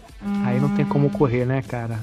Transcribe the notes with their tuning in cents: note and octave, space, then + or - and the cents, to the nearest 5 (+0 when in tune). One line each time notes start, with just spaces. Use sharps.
G3 +45